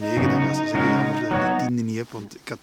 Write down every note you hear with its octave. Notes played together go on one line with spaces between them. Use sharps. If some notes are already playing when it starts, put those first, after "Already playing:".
Already playing: D#4
C#3 F#3 B3 F#4
C#3 G#3 C#4 F#4 A#4
F#3 B3 F#4 C#5